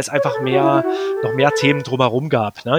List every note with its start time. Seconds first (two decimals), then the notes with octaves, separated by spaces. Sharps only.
0.15 C#5
0.24 B4
0.33 A4
0.42 G4
0.50 F#4
0.61 E4
0.72 E4
0.83 F#4
0.94 G4
1.15 A4
1.37 B4
1.48 A4
1.59 B4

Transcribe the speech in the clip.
es einfach mehr, noch mehr Themen drumherum gab. Ne?